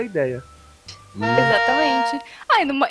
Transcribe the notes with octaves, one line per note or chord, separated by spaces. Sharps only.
A#4 F5 A#5